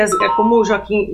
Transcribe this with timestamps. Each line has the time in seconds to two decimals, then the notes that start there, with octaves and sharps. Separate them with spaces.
0.12 E6
0.20 C6
0.28 A#5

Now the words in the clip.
as, é como o Joaquim